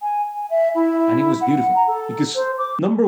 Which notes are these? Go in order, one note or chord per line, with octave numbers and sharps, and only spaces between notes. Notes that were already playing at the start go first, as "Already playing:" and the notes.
G#5
G#5
E5
E4
F#5
A#5
A4
C5
D6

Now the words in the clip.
And it was beautiful because, number